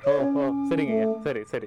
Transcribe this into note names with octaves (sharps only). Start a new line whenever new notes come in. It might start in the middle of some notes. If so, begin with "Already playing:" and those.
C#5
C#4
A3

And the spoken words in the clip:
ஓ ஓ. சரிங்க ஐயா சரி சரி.